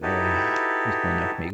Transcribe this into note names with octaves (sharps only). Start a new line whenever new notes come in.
D#4 E4 F#4 G4 A4 B4